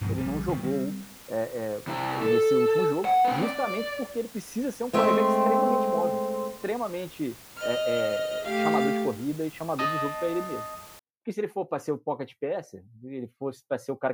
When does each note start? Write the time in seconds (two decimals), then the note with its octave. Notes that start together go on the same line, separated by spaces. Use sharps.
0.01 G2 B2 F3 G#3
0.17 A#1 A#2 G3
0.48 D#3 G3 G#3 B3
0.64 G3 C4
1.87 C3 E4
2.23 A4
3.05 F#5
3.25 C4 B4
3.42 D5
4.93 G#3 A3 C4 E5
7.58 D#5 F6
8.44 A3 G4 F5
9.79 D#5 A5 D#6